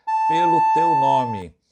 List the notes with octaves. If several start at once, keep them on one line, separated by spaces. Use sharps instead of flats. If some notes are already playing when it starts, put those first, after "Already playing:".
A5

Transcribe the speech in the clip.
pelo teu nome.